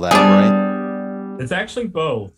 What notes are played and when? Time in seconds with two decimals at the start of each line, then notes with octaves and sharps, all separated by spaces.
0.11 G3 B3 D4 G#4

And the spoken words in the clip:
that, right? It's actually both.